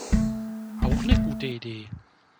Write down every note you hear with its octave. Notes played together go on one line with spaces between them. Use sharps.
A3
A3
A#3
A3